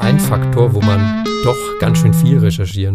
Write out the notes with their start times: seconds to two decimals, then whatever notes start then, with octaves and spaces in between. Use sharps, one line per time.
0.02 G3
0.24 C3
0.82 A3
1.26 G#4
1.82 E3